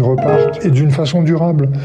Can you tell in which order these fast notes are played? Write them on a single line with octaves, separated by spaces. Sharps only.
F5 E5 G#4 A#4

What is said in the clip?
repartent, et d'une façon durable.